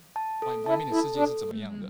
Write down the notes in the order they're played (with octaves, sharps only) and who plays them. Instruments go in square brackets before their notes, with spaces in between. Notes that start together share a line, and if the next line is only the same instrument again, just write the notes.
[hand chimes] A5
A4
[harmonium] E4 [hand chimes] A5
[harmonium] E4 [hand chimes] A4
[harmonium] D4 [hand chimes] A4